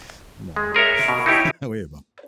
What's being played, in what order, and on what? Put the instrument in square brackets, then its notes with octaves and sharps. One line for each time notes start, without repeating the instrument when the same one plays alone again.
[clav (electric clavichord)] G#3
G#4 A#4 C#5 E5
B2
D#4 E4 G4 C#5